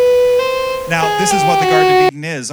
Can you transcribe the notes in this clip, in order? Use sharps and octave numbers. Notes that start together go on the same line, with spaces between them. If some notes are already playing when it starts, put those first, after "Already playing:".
Already playing: B4
C5
G#4
G4
F#4